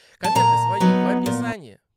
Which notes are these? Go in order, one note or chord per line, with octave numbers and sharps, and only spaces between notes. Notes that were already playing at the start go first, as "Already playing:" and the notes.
A5
A#2 A#5
F#3 B3 D#4
A#2